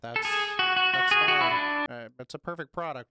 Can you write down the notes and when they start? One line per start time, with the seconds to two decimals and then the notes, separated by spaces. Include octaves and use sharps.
0.16 A4
0.25 G#4
0.59 F#4
0.76 F#4
0.94 F#4
1.11 G#4
1.28 F#4
1.41 E4
1.51 D4